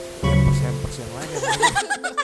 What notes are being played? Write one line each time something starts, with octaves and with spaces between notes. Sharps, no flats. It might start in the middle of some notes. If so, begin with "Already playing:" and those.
D2 C#3 F#3 B5 C#6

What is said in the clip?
hampers hampers yang lain yang